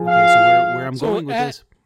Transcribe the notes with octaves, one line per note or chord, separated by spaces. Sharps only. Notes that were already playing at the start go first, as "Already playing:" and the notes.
Already playing: F3 G#4
F5